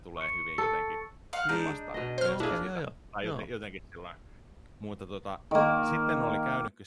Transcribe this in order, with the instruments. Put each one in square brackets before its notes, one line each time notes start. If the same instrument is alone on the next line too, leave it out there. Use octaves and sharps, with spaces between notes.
[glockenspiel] C#6 C#7
[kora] A4
[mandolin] F5 F#5
[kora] G#3 [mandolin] D4 D#4
[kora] B2 D#5
[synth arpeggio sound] C5 F6
[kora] A#3 D4 [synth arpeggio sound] E4 G#4
[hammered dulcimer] D#3 A#3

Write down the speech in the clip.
tulee hyvin jotenkin niin. vastaan okay, sitä. Joo, joo. Tai joten, jotenkin sillä Mutta tota, sitten oli käynytkin